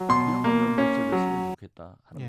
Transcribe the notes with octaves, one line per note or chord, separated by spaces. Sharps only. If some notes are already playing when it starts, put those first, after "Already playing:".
Already playing: F#3
B2 C6
A#3
C#4
F#3